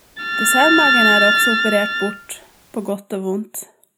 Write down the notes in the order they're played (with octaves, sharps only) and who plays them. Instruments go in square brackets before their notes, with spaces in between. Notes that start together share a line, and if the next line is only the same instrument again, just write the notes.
[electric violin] F6 A6